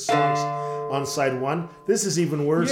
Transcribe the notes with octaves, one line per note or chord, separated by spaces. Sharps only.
D3 A4 F5